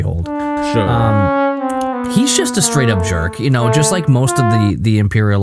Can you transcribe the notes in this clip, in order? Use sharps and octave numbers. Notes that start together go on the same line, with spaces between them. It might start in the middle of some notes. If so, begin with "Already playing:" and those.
D4
C#4
C4
B3
A#3
A3
A3
F4